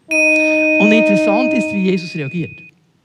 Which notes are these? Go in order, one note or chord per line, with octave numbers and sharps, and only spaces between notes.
D#4 D#7